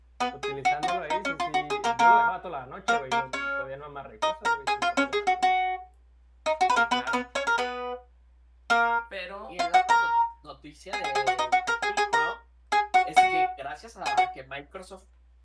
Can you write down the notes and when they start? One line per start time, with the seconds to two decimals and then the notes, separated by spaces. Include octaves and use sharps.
0.20 B3 B4
0.43 G#4
0.65 F#4
0.83 F#4
0.88 F4
1.10 D#4
1.25 C#4
1.40 F4
1.54 F#4
1.70 G#4
1.84 A#3 A#4
1.99 A#3 A#4
2.88 A#3 A#4
3.12 A#3 A#4
3.33 C#4 C#5
4.22 D#4 D#5
4.45 A#4 A#5
4.67 G#4 G#5
4.82 F4 F5
4.97 C#4 C#5
5.13 G#4
5.27 F#4
5.43 F#4
6.46 D#4
6.61 F#4
6.70 B4
6.76 A#3 A#4
6.91 B3 B4
7.07 A#4
7.13 B3 B4
7.35 C#4 C#5
7.47 A#4
7.58 B3 B4
8.70 A#3 A#4
9.59 F4 F5
9.74 F#4 F#5
9.89 A#4 A#5
10.93 G#4 G#5
11.04 G#4 G#5
11.15 G#4 G#5
11.27 F#4 F#5
11.39 D#4 D#5
11.52 F#4 F#5
11.67 A#4 A#5
11.83 G#4 G#5
11.97 G#4 G#5
12.13 A#4 A#5
12.72 G#4 G#5
12.94 F#4 F#5
13.17 F#4 F#5
14.06 G#4 G#5
14.17 F#4 F#5